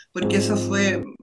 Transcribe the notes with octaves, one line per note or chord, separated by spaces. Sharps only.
G#2 F3 G#3 C4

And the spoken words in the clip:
Porque eso fue